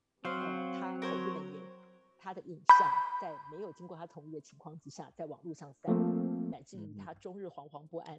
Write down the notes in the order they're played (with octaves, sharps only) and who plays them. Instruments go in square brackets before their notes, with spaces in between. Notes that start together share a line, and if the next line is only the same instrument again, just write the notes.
[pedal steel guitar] F#3 [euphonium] C4 [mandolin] C5 F5
[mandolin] A#4 C5 C#5
[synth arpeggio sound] B5 G6
[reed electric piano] F3 A3 A#3 C4